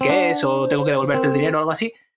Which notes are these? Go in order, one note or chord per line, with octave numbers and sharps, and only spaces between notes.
C4
D4 F#5
C5
C5
D5
C5
C4 A#4
A4